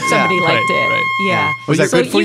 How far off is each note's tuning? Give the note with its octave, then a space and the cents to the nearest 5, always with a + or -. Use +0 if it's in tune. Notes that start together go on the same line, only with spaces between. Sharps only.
C6 +40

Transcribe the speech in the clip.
somebody liked Right, it. right. Yeah. Was that so good for you?